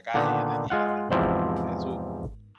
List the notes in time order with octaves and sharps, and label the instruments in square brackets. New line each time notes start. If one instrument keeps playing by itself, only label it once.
[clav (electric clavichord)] A#2 D3 D#3 B3 D#4
G#3 F4 F#5
E2 G#2 C3 F3 C4 E4